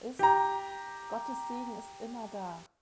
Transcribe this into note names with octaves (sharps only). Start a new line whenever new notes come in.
G4 A#5